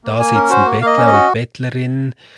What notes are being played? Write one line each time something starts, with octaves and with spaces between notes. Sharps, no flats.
A#3
A#3 G#5
C#4 A#4
F#4 C5
A#3
A#3 F5
D#5
C#4
D#5
F#4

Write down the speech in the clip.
da sitzen Bettler und Bettlerinnen.